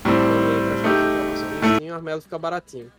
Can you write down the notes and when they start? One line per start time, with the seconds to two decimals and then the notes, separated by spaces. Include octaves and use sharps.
0.05 A2 G3 C4
0.84 A3 D#4 G4
1.62 A2 A3